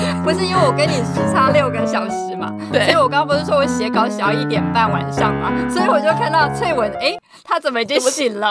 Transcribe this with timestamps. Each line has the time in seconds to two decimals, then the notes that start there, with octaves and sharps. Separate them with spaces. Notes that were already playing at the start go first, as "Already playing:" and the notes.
Already playing: F2
0.24 F#3
0.55 C#3
0.85 F2
1.16 G#2 C#5
1.47 G#1 D5
1.78 A3 D5
2.09 F#3 F#5
2.39 G#2
2.71 G#1
3.01 D3
3.32 F2
3.62 B3
3.94 G#3
4.25 D3
4.55 F2
4.86 C#3
5.17 C#2
5.48 B3
5.79 G#3 G#5
6.09 C#3 A5
6.40 C#2 F#5
6.71 F3 F5
6.83 D5
6.95 F5